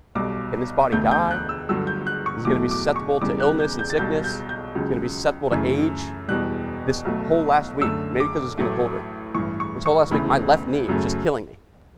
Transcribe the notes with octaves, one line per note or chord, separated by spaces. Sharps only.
B1 B2 G3 D6
E1 D2 D3 A3 G6
G6
F#6
E6
G1 G2 D3 F#3 E6
G6
F#6
C#6
E2 B2 F#3 A3 D6
D6
C#6
E1 E2 C#3 G3 D6
F#6
G6
G6
A6
B1 B2 G3 G6
G6
G6
C#2 C#3 F#3
F#2 C#3 E3 A3
E1 E2 B2 G3 F#6
B1 B2 F#3 A3
F#2 D3 A3 E6
D6
A1 A2 F#3 A3
A1 G2 E3 C#6
C#6
C#6
E1 D2 C#3 E3 A3 B5
F#2 C#3 F#3 A3